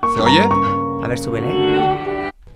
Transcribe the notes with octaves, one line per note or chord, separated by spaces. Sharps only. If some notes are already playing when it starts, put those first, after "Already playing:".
A#3 C#6
G2
A#5
A#3
C#3 C#6
C#3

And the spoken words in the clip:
¿Se oye? A ver, súbele.